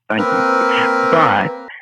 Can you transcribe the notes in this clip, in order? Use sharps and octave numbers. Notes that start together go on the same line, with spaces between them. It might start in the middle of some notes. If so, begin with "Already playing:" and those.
A#3 C4 A#4 B4